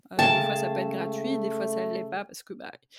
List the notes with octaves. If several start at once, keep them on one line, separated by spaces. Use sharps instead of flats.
C#3 G#3 A3 A#4 G5 A5